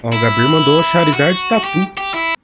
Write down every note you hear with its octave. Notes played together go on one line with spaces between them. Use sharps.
E4
F#4
G4
G4
E4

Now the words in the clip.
Ó, o Gabir mandou Charizard Tatu.